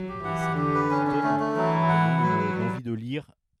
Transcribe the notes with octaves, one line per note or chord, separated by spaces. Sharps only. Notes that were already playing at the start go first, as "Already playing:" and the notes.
Already playing: F#3
G4
E3 F#5
G4
D3 G4
B4
C#4
C#4
A3
A3
E3 F#3
E4
F#5
E4
F#3 B4
B4
G3